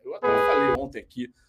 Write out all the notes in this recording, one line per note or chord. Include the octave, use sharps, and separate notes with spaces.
A2 G#3 B3 G#4 B4